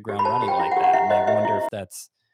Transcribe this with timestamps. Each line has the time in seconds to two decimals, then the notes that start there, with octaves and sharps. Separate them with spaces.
0.09 G4
0.19 B5
0.25 C5 A5
0.42 G4
0.48 G5
0.59 E4
0.71 F#5
0.77 G4
0.84 F#5
0.93 E4 E5
1.10 C5 D#5
1.27 G4 E5
1.45 E4